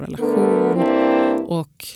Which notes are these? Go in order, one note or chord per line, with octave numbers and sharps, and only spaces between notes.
D3 A3 B3 A#4 B4
G2 A#3 C4 D4 E4